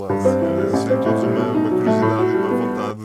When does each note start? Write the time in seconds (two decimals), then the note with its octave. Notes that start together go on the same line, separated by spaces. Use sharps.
0.09 G2
0.25 C4
0.41 E3
0.58 G3
0.73 A1
0.90 C4
1.06 A2
1.22 G3
1.38 B2
1.55 D#4
1.71 F#3
1.86 A3
2.02 A2
2.19 F#4
2.35 G3
2.51 B3